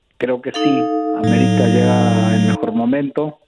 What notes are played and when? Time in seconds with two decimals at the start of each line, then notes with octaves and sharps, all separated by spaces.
0.54 D#4 A4 F5
1.24 A2 F#3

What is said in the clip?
creo que sí, América llega en mejor momento.